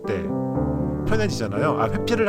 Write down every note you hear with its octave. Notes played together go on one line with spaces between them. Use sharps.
G3 G4
C3
D2
F#3
A2
A1
D3 A4
G2
A4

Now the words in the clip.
때 편해지잖아요. 아 회피를